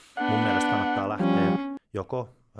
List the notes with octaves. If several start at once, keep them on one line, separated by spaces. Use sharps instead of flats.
B3 D4 F#5
F3 G3 C#4